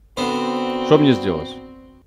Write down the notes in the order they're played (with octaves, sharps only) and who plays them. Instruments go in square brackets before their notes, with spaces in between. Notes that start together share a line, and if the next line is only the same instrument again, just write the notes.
[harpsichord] D3 B3 C5 [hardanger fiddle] C4 F#4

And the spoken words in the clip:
Что мне сделать?